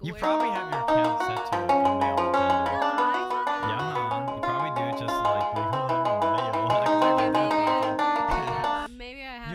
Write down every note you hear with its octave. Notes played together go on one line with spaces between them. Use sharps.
D#4
A#3
F#4
A#3
D#4
A#3
F#4
A#3
F3
C#4
G#3
C#3
F3
C#4
G#3
C#3
D4
B3
F#4
B3
D4
B3
F#4
B3
C#4
G#3
F4
G#3
C#4
G#3
F4
G#3
G#3
E3
C4
E3
G#3
E3
C4
E3
G#3
D#4
C4
D#3
G#3
D#4
C4
D#3
D4
A#3
F#4
A#3
D4